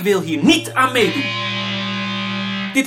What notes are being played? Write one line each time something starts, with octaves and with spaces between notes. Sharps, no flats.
A#2
G3 C6